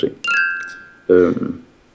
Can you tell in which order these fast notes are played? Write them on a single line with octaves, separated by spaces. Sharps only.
F7 F6 E7 G#6 G6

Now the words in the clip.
ting. Øhm.